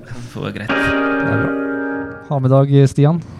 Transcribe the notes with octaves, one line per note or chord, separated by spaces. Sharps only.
C#4 G4 G#4 A#4 D5 D#5